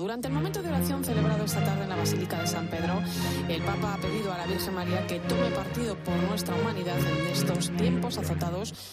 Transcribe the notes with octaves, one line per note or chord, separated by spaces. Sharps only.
D#2 D#3
F2 F3
F2 D#3 D#5
G#2 D#3 F5
G#2 D#3 G#4
G#2 F3 F5
F2 F3 G#5
F2 C#3 F3 A#5
F2 C#3 F3 C#6
D#2 D#3 C#6
F2 F3 A#5
G#2 F3 D#5
F2 C#3 F3 C#5
D#2 D#3
F2 F3 C#5
G#2 D#3 A#4
D#2 C#3 F3 C#5
D#2 C#3 F3
F2 C#3 F3
F2 D#3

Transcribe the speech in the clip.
Durante el momento de oración celebrado esta tarde en la Basílica de San Pedro, el Papa ha pedido a la Virgen María que tome partido por nuestra humanidad en estos tiempos azotados